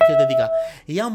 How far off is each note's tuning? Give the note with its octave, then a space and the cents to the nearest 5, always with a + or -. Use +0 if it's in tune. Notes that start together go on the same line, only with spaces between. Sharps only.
E5 -15